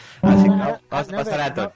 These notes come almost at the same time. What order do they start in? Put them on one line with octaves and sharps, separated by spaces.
F#3 G3 D4